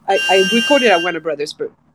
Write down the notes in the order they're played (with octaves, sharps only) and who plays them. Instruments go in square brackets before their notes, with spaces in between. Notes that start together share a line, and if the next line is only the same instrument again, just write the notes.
[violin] G6 F7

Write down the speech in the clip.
I, I recorded at Warner Brothers, but